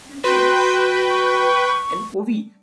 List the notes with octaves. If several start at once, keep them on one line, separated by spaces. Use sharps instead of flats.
F#4 B4 G5 C6
C#6